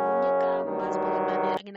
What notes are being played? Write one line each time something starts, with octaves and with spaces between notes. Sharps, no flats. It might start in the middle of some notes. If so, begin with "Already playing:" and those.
Already playing: F#2 C#3 F#3 C#4
G2 D#3 F#3